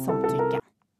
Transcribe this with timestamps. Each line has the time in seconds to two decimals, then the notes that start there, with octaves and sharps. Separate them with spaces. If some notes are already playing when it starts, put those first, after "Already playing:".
Already playing: C3
0.09 C2 A4
0.24 A4
0.29 C3
0.39 A#4